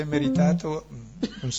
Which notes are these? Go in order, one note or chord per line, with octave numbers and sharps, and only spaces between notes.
D4
C4
F3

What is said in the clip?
è meritato, mm,